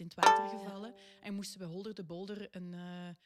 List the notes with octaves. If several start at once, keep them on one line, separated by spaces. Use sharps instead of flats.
G3 A4